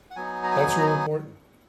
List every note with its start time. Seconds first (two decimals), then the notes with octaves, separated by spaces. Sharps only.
0.11 F#5
0.16 F#3 B3 D#4 G#5
0.44 A#5
0.51 G#5
0.78 A#5
0.87 G#5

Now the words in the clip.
that's really important.